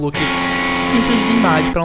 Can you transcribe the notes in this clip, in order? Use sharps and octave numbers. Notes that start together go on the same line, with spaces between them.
F2 C#4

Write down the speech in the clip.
look simples demais para